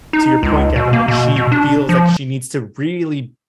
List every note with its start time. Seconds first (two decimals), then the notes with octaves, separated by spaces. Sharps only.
0.13 D#4
0.43 C#2
0.76 B2
0.93 A#3
1.08 B2
1.36 B2
1.52 D4
1.89 F3